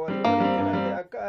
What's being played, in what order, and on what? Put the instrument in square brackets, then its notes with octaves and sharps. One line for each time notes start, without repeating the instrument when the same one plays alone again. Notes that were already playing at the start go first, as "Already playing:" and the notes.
[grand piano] G3 C4
[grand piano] G2 [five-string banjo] A#3
[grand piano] G3 C4
G2
G3 C4